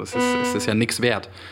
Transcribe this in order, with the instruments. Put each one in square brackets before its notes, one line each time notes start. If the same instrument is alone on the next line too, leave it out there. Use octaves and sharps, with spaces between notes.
[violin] B3